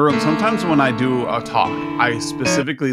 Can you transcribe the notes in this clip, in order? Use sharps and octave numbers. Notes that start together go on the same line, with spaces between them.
B2 D3 A3 A#3
D3 E3 E4
F3 D#4 C#5 D#7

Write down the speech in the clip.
room, sometimes when I do a talk, I specifically